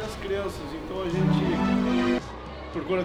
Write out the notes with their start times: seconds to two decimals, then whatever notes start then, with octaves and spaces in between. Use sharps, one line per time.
1.08 D#3 F#3 D4
1.37 G3 B3 A4 E5
1.78 B3 F4 B4 D#5 G5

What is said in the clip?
é as crianças. Então a gente procura